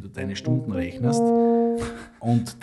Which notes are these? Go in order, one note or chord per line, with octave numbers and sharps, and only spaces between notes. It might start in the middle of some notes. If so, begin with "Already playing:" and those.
C3
D#3
C4
A#3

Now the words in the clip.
du deine Stunden rechnest und